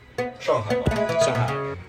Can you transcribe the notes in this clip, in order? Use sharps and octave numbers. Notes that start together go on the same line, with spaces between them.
B3
B3
A3
G#3
E3
D#3
B2
C#3